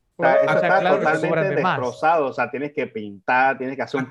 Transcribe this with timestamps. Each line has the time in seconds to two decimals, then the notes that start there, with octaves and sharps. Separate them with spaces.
0.25 C#5 D#5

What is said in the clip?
O sea, eso está totalmente destrozado, o sea, tienes que pintar, tienes que hacer un